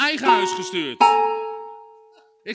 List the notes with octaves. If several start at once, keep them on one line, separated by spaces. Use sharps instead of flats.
F#4 A#5
A4 G#5 A#5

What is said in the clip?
eigen huis gestuurd. Ik